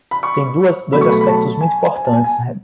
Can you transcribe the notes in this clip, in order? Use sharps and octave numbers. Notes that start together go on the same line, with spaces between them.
B5
C#6
B2 F#3 A3 B5
C#6
B5
B5
A5
G#5
G#5
A5
G#5
G#5